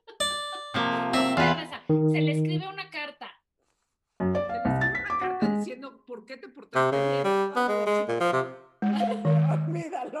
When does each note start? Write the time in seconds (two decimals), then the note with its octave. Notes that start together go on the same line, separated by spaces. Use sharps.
0.20 D5
0.74 C3 F3 A#3
1.14 C4 E5
1.37 E2 F4 B4
1.90 D#3
4.20 F#2
4.35 D5
4.49 F5
4.65 C2
4.81 A6
4.95 B6
5.10 D6
5.21 F#4
5.42 G#3
6.75 C3
6.92 C#3
7.24 G3
7.56 B3
7.68 G#3
7.87 G#3
8.08 A#2
8.20 F3
8.33 C3
8.82 G#3
9.00 F5
9.25 D#3